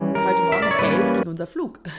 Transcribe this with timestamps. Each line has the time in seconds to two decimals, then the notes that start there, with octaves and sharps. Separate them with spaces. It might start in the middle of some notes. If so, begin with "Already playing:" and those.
Already playing: E3 G3 C#4
0.15 A#4
0.52 E5
0.62 D5
0.71 C#5
0.79 E3 G3 A#3 C#4 B4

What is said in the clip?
heute Morgen um elf ging unser Flug.